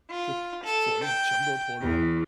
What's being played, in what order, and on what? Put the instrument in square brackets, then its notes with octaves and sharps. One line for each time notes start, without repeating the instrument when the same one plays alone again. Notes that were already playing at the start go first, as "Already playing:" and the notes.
[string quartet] F4
A4
G5
E2